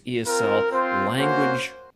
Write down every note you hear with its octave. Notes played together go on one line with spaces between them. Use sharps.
C4 F4 A#4
C4 F4 C5
A#3 C#4 F#4 C5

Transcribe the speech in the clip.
ESL, language